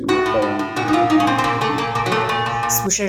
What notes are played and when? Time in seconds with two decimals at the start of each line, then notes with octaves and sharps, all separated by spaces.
0.08 A2 F#4
0.26 A2
0.42 A2
0.59 A2
0.76 A#2 F#4
0.88 D#4
0.93 A#2 F4
1.10 A#2 D#4
1.20 C#4
1.27 A#2 C4
1.38 C4
1.44 A#2 A#3
1.61 A#2 A3
1.78 A#2 A#3
1.95 A#2 A#3
2.06 F#3
2.12 A#2 A3
2.29 A#2 A3
2.46 A#2
2.63 A#2